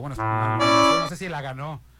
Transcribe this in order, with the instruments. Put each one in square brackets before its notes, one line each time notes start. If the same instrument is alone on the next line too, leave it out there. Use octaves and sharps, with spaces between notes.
[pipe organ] A2
[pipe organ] C#4 E4 [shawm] D5